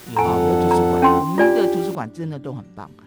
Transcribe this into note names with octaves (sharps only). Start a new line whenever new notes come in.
F2 A4 F#5 G#5 A#5
A#5
C#4 G5 C6
F4 G4 D5 G#5